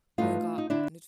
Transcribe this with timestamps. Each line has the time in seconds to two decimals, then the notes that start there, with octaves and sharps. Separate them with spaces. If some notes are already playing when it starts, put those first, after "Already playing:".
0.18 G2 E3 A3 D#4 F4
0.58 D#4
0.70 D3 D4 E4